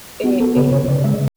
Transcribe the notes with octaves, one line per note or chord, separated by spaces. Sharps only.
B3 F#4
B3 A4
C#3 B4
C#3 C#5
C#3 D5
G#3 E5